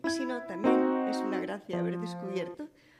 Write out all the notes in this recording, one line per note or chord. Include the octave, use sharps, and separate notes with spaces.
E4 G#6
C4 D#4 F#4
F3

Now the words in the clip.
Y si no, también es una gracia haber descubierto